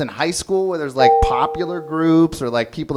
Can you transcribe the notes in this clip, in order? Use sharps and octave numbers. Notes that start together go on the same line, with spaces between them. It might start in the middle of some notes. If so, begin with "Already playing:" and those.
A#4 G5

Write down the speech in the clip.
in high school where there's like popular groups or like people